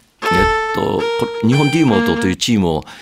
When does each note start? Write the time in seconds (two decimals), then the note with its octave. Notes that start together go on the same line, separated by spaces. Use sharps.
0.21 A4
0.99 A#4
1.52 G5
1.90 A#3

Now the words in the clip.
えっと 日本 D モートというチームを